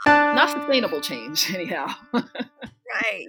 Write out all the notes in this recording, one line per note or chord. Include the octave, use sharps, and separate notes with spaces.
D4 A5 F#6